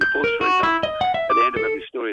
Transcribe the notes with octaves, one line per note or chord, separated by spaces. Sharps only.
G6
A#4
F#4
E4
D#5
F#5
E5
D6
A4